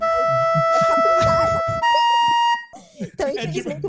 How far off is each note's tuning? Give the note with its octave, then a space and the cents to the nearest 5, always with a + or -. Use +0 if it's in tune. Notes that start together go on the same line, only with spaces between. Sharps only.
E5 +0
A#5 +20